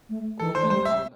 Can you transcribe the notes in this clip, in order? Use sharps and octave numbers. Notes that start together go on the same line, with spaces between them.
A3
E3 A4
C5
A3
G3 C5
E5